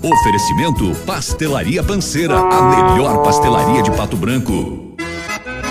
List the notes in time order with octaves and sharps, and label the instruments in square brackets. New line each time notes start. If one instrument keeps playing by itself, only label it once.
[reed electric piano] A#5
[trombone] F#3
D3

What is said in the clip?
Oferecimento Pastelaria Panceira, a melhor pastelaria de Pato Branco.